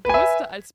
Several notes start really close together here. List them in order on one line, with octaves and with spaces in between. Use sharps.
B4 G#5 E5